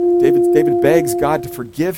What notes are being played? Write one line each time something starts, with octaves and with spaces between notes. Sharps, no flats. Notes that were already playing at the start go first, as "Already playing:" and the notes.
Already playing: F4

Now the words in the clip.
David, David begs God to forgive